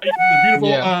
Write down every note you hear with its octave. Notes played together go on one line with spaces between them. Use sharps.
C#5
A5
F#5